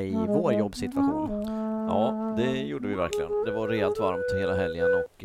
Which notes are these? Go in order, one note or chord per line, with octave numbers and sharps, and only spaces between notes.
A3
G#3
G#3
B3
C#4
D#4
G#3
A3
B3
F#4
G#4
G#4
B4
B4
G#4
A4
B4
B4